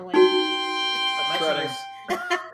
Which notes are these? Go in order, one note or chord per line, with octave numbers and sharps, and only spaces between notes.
D#4 F#4 G5 C6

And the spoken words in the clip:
noodling I mentioned Shredding.